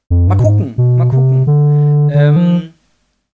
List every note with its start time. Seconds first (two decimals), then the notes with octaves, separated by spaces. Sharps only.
0.10 F2
0.28 G2
0.39 B2
0.44 G#2
0.78 B2
1.12 C3
1.47 D3
2.14 D3
2.36 F3